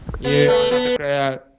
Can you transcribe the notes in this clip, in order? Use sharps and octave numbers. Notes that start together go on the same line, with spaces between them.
B3
A3
B3